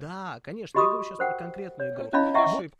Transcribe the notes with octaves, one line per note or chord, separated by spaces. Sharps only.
F#4 G4 D#5 B5 C#6 D#6
A#4 C5 F#5 G5
C#5
C#4 E4 C#5 D#5 F5 B5
D#5 E5 F#5 G5 A#5 C#6